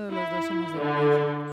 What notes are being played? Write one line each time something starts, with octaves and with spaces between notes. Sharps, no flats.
E4
D3